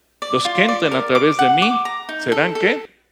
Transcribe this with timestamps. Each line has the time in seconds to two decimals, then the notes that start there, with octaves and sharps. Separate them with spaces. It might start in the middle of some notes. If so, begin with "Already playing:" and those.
0.22 D5
0.45 F4
0.68 D5
0.91 A#4
1.15 D6
1.39 F#5
1.62 D6
1.85 A#5
2.09 D#4
2.32 A4
2.55 A4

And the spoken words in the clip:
Los que entren a través de mí serán qué?